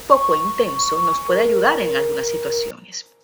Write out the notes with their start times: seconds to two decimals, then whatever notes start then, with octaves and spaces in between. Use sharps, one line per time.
0.15 C#6
1.29 A#4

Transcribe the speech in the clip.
poco intenso nos puede ayudar en algunas situaciones.